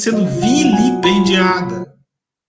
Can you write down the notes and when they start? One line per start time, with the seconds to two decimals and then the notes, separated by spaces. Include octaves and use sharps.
0.12 F#3 D#5
0.35 F4
0.42 F#5
0.57 F#3
0.64 F#5
0.73 G#5
0.81 F#3
1.04 F4 B5
1.26 F4
1.50 F#3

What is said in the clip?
sendo vilipendiada.